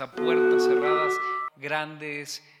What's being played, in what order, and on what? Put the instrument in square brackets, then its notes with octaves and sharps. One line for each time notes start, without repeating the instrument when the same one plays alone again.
[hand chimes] B3 A4 [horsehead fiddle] F#4
[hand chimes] D6 E6 B6